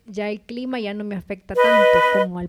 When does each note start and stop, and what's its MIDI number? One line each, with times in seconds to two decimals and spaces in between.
1.55 2.21 71
1.55 2.21 75